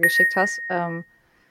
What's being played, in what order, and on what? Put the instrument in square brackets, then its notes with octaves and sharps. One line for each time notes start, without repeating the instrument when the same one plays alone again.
[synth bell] A#6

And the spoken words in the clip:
geschickt hast. Ähm,